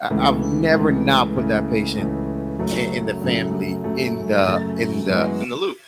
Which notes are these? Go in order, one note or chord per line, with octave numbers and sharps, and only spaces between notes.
C#2 C#3 E3 A3
C#2 C#3 E3 A3
C#2 C#3 E3 A3
C#2 C#3 E3 A3
F#2 C#3 F#3 A3
F#2 C#3 F#3 A3
F#2 C#3 F#3 A3
F#2 C#3 F#3 A3
F#2 E3 G#3 B3 F#4